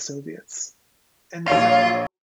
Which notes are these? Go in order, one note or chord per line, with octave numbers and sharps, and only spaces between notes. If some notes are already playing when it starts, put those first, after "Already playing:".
A#1 F4 C#5 C7